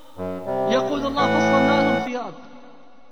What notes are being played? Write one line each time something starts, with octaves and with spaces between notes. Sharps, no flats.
F#2
C3 G3
D#2
A2 E3 F#5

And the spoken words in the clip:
يقول الله فصلنا لهم ثياب.